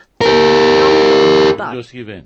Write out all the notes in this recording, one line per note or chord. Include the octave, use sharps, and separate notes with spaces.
G4 A#4